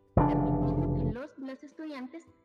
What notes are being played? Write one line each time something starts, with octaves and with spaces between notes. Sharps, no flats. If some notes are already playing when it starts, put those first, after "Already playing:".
F1 C#3 E3 D4